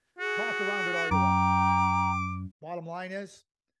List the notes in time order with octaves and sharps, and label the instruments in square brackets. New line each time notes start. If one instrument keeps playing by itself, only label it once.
[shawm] F#4 [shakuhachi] G#4
[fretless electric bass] F#2 [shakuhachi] G5 [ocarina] A#5 [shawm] D6